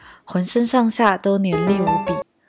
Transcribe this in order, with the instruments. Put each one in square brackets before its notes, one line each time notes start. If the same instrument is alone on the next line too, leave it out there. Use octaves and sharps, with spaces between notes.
[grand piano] G#4
G3
A5
C#5